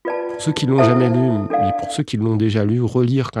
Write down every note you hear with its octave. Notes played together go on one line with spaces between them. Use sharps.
F4 B4 D5 A5
E4 A4 C5 E5 A5
D4 A4 D5 F5